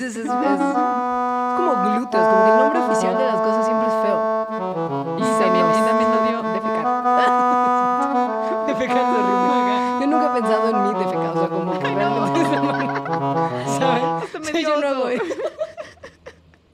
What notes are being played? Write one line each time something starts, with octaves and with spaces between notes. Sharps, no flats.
B3
C#4
C#4
B3
A3
B3
A3
F#3
A3
A3
F#3
E3
C#3
E3
A3
A3
A3
B3
B3
C#4
B3
A3
B3
B3
A3
B3
F#3
E3
E3
E3
F#3
C#3
E3
C#3
E3
B2
C#3
E3
E3